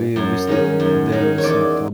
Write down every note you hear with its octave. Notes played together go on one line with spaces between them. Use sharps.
F#2
D#3 G#3 C#4
F#2
D#3 G#3 C#4
C#5
E2 D5